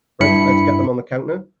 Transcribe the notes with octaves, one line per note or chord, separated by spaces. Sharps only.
G2 E4 B5 C#7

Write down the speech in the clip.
Right, let's get them on the counter,